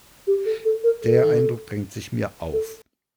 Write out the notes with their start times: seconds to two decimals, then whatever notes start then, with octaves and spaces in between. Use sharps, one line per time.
0.27 G4
0.46 A4
0.65 A4
0.84 A#4
1.02 A4
2.53 A4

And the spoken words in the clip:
Der Eindruck drängt sich mir auf.